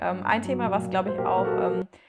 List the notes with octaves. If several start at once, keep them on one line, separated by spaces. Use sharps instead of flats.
G2
G2
F#3
A#2
A#2
F#3
C5
A#2 G4 A#4
A#2 A#4
F#4 A4
F#3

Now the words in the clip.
Ähm, ein Thema, was glaube ich auch ähm,